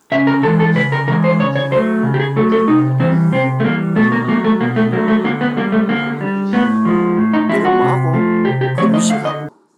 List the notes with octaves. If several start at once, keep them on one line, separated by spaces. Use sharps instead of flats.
C#3 E5
A#4
E3 G#3 A4
A4
C#3 B4
A#4
E3 G#3 A#4
C5
C#3 C#5
C#5
F#3 A3 C5
C#3
G4
G#4
F#3 A3 A4
A4
C3 D#4
E3 G3 C4
C3 C4
A3
E3 G3 A#3
B2 A3
A#3
F#3 A3 A#3
A3
B2 A#3
A3
F#3 A3 A#3
A3
D3 A#3
B3
G3 A#3
A3
D3 A#3
G3
A2 B3
F3 G#3
A2
D#4
F3 G#3 E4
F#4
C3
F3 A3
C3 G4
G4
F3 A3 C#5
D#5
D3 F5
D#5